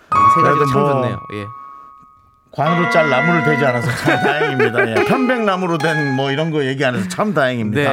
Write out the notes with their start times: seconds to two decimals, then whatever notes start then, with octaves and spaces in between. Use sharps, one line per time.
0.12 C#6 D#6
2.66 A#3 A#4 B4 F5 C#6 B6
4.06 F#5
4.96 G#4
5.80 G#5